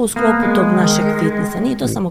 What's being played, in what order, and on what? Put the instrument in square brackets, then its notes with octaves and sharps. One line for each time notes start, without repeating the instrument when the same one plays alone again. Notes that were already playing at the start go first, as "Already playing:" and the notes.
[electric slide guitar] A#3 [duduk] B3
[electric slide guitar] G#3 [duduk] B3
[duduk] D#3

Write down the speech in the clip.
u sklopu tog našeg fitnessa. Nije to mm. samo